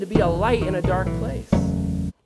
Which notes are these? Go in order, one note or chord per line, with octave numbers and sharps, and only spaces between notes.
F#1 E2 B2 D#3
D#3
B1 A2 D#3
E3
F#1 E2 C#3 F#3 A3